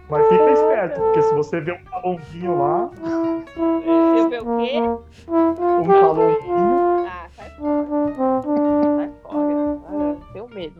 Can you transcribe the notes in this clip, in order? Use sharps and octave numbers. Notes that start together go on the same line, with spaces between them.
A4
A4
F4
E4
E4
E4
A#3
A#3
E4
F4
G4
A4
F4
D4
D4
C4
D4
D4
D4